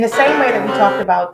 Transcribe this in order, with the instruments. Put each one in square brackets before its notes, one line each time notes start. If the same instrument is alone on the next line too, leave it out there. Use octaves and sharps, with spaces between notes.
[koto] A#3 B3 C#4 [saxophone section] E4 B4 C#5
[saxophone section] D3 F#3 A3 [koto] F#4 A4
[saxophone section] G#2 [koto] C#3
[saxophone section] C3 G3 C4